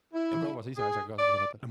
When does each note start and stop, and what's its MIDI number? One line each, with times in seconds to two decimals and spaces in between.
0.14 0.53 64
0.77 1.05 68
1.19 1.48 74